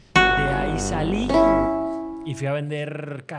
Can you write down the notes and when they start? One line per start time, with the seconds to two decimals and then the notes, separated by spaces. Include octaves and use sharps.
0.16 G1 F#4
1.29 C#4 E4